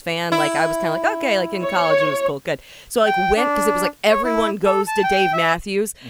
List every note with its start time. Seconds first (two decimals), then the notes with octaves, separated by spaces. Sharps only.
0.32 E4
1.63 C#5
3.06 G5
3.36 D4
4.11 C#5
4.24 E4
4.65 A4
4.87 A5
5.04 G5
5.33 E5